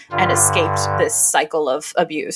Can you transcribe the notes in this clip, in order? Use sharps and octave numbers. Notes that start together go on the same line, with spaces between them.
G2 D3 F4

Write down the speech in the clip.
and escaped this cycle of abuse.